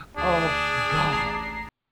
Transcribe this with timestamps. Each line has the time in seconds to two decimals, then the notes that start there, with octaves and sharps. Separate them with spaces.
0.17 D2 D4 G#4
1.11 A1 A#5 C7